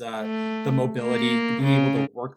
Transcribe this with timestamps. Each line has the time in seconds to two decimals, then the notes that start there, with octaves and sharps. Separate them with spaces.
0.19 A3
1.00 A#3
1.63 C#3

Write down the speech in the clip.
uh, the mobility, being able to work